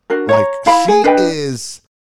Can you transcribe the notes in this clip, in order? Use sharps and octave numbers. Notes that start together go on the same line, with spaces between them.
D4 F#4 A#4
C#5 A#5
E4 F5 B5
G#4
D4 B4 D#5 G5